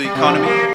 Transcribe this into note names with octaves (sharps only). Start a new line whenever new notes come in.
G3
C3
F3
G3
A#3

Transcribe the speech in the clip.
economy